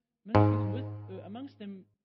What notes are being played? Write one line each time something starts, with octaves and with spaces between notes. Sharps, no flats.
G#2